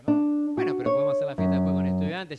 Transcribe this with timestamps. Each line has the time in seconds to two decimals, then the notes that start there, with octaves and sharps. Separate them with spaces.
0.08 D4
0.58 F#4
0.86 C#5
1.38 F#2